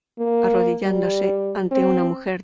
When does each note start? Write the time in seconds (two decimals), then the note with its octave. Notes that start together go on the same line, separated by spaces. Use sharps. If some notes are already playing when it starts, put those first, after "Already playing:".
0.19 A#3
0.83 G3
1.71 C4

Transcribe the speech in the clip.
arrodillándose ante una mujer